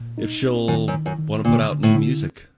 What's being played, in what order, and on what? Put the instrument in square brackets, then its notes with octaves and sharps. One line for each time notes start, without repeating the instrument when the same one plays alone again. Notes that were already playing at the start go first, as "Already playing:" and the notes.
Already playing: [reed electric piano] A#2
D#4
C4
[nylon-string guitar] F#2 [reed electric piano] D#3
[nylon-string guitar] F#2
[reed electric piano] D#3
[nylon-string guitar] F#2
[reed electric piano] D#3
[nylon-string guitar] A#2 [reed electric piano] D3
[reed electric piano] D3
[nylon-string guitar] A2
[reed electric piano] D3